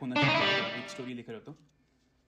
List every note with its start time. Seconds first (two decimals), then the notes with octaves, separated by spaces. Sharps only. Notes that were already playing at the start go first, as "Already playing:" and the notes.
0.16 D4
0.22 C#3
0.28 D#4
0.34 E4
0.40 G3